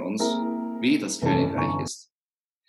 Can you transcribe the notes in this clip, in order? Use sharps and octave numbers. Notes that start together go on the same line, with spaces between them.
A#3 C4 E4 G#4 A#4 A#5
F1 G2 E3 A3 C#4 A5
G1 C#4 G#5 A#5 C#6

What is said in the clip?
uns, wie das Königreich ist.